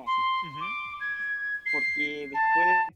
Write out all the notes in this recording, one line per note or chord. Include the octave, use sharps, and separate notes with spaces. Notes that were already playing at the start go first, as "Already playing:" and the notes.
C6
D6
G#6
C7
A5